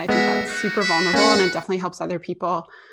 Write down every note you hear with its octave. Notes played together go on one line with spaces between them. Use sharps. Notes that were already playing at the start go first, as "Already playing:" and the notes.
G#3 B3 F#4 A#4 E5
A#3 D#4 F#4
F#4 B4 E5
A#3 C#4 F#4 B4 F#5